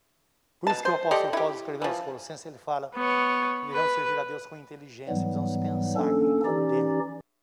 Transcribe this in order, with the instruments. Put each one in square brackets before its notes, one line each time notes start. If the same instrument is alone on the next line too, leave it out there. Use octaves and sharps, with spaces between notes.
[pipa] B2 A5
C5
G4 A4 D5 D#5
E4 G4
E3 F3
[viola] B3 C#5
B4
[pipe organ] G#2 E3 F#3 G3 B3
A#3 C#4 D4 A4
E3 C#4 D#4 G4 D5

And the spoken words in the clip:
Por isso que o apóstolo Paulo escrevendo aos Colossenses, ele fala devemos servir a Deus com inteligência, precisamos pensar, entender